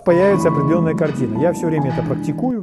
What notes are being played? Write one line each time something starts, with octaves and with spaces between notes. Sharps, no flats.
C#3 B5
B5
E3 A3 C#4 C#6
B5
C#3
E3 A3 C#4
F#3
B3 E4
F#3 A5
B3 E4
E3 G#5
G#3 D4
E3